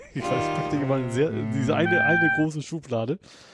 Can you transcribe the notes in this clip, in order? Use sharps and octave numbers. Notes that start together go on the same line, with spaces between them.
D#3 G3 F4
C3
A2
G5